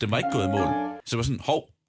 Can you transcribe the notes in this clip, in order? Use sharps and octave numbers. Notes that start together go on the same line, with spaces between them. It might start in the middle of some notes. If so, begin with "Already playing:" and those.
C#4 F5
F#2 D4 A4 G#5 D6